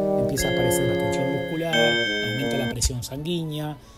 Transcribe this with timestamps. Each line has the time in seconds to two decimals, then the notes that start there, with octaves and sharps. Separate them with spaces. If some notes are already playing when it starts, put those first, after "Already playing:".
Already playing: D#3 G3
0.38 C#3 F3 G#6 C7 G7
1.72 A#2 G6 C#7 G7
2.05 G#2
2.39 A#2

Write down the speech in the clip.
Empieza a aparecer la tensión muscular, aumenta la presión sanguínea,